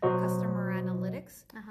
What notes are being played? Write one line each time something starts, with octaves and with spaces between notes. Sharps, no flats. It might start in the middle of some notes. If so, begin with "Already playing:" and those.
B2 F#3 F#4 C5 D#5